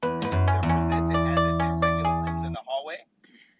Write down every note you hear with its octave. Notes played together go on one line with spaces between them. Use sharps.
E2 B4
G#2 B4
F#2
C#4
E2
C#4
G#4
D5
D5
C#4
D5
G#4
C#4